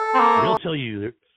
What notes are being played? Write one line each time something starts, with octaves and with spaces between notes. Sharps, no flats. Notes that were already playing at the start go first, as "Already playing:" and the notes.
Already playing: A4
C4
A#3
A3